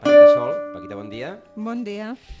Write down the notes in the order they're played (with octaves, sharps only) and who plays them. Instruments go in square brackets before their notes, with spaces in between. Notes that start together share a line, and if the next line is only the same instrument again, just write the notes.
[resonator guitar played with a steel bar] D4 D5